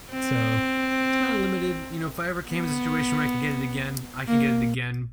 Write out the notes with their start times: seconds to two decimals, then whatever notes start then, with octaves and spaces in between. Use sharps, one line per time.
0.13 C4
2.49 B3
4.27 A#3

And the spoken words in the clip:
so it's not limited. You know, if I ever came to a situation where I could get it again, I can get it again.